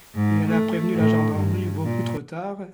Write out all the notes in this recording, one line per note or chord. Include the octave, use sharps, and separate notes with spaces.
G#2
A3
A2
G2
A#2